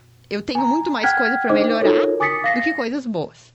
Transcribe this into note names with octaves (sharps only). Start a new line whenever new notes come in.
G#5 A#5
F#5 G5 F6 F#6 G#6 B6
D4 D#4 C5 D#5 D6
D#4 F4 F#4 A4 A#4 C#5
G#5 D6 D#6 A6 B6 C#7
F5 A#6 C7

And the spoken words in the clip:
eu tenho muito mais coisa para melhorar do que coisas boas.